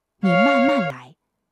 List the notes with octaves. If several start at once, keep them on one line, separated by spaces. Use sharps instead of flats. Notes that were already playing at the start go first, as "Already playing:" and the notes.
C#5 F5